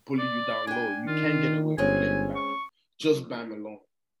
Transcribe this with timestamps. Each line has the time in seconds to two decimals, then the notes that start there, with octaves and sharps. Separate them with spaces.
0.18 D5
0.67 D4 G5 G#5
1.07 D#3 F4
1.78 G1 G#3 C4 C#4 G#5
2.35 C#6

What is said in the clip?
bully you down low, you can't get away playing Bam, just Bam alone.